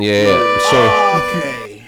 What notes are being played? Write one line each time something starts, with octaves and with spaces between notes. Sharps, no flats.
B4 D5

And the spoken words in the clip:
yeah so Okay.